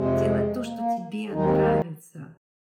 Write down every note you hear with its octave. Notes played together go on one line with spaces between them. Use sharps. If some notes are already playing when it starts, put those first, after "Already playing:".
Already playing: F2 C3 G#3
A#3
A#3
D#2 D#3 G#3 D#4
C4
A#3